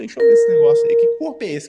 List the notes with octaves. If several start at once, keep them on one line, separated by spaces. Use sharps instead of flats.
A#4